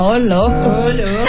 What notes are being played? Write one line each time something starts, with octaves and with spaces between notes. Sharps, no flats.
D#3 C4 A#4 F#5